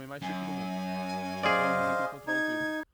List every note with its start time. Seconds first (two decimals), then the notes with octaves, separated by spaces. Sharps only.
0.22 F#2 G#5
1.43 G#4 C5 D5 D#5 F5
2.27 D#4 G#6